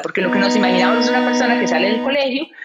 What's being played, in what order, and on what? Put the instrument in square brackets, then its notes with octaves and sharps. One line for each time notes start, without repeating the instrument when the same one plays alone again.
[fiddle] B3 D#4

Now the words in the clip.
porque lo que nos imaginamos es una persona que sale del colegio